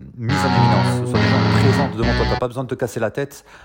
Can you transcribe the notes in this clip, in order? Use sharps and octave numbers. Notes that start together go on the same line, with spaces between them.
F#2
B2
F2 A2 G#3
B1 B2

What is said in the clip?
mises en évidence, soient déjà présentes devant toi. T'as pas besoin de te casser la tête